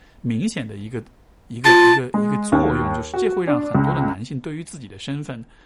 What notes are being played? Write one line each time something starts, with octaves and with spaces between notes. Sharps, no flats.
F4 A5
G#3
D#2
F#4
D4
C#2